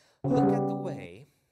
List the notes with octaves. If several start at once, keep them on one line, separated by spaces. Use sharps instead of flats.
C#3
B3
C#3
G3